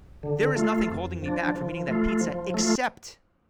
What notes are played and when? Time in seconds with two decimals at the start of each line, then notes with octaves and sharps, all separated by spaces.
0.23 D3
0.56 A3 F4
0.89 F2
1.22 F3 D4
1.55 F3
1.88 A3 F4
2.21 F3
2.54 A3 F4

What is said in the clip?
there is nothing holding me back from eating that pizza except